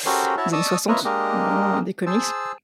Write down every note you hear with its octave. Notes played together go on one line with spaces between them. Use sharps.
C#4 F#4 G4 A4 A#4 C5
E4 F#4 C#5 E5 A5
D5 D#5 A5 C#6 D#6 E6
F4 A#4 B4 C#5 D#5 E5
G#3 A#3 D4 G4 A#4 D#5
G#4 C5 A5 E6